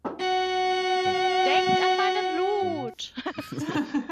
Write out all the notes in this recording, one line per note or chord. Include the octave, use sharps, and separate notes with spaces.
F#4 F#5